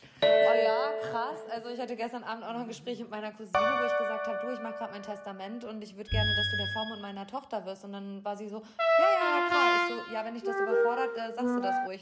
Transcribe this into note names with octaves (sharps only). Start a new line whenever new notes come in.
A3 D5
D5 F#5 C#6 D6
G2 G#6
E5
F4
F4
G4
A#4
B3
G5